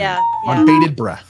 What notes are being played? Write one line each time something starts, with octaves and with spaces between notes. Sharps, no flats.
A#5
A5
D#4
B5